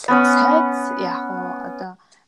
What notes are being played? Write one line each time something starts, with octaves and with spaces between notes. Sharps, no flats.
B3 C#4